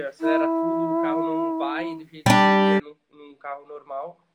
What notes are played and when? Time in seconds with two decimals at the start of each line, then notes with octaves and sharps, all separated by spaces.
0.21 E4
2.26 G3 D4